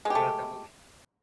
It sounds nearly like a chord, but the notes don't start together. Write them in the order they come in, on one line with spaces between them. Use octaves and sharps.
G#3 G4 A3